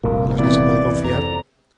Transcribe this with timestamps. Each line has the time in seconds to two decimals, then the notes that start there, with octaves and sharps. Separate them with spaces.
0.04 F1 C2 A#2 A#3
0.39 C3 E3 B3 D5
1.05 F2 A#5